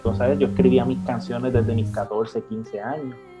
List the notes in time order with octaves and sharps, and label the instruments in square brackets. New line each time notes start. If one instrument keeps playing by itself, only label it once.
[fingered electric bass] G2
F#3
G#2